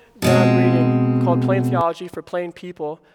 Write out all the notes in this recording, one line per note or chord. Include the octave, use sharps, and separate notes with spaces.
B2 G#3 C4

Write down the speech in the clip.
that I'm reading called Plain Theology for Plain People